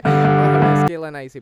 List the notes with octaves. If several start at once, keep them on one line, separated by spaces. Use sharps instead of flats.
G2 D3
G2
G3
G2